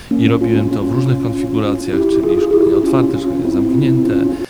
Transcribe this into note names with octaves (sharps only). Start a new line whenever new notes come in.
A#3 C#4
C#4 F4
C#4 F4
E4 G4
F4 G#4
E4 G4
C#4 F4
C#4 F4
C4 E4
F4
C4 E4
C#4 F4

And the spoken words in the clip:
i robiłem to w różnych konfiguracjach, czyli szkolenia otwarte, szkolenia zamknięte,